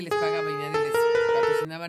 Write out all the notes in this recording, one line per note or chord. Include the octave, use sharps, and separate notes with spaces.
G#4
A4
A#4
B4
A#4
A4